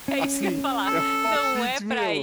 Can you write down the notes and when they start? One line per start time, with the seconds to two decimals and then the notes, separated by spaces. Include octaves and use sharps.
0.08 C#4
0.86 A4